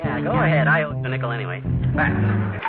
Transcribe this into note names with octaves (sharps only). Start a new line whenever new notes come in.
D3 A3
D#3 F#3 A3
C3
F1 B1 F2
D#1 A#1 A2 D4
G#2 F#3 A#3